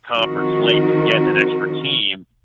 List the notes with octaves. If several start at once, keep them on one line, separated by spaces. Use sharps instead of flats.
D#3 F3 C4 D#4 F#4 A#4